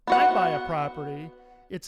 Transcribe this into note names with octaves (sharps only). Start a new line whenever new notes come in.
B3 F#4 F#5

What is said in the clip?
I buy a property, it's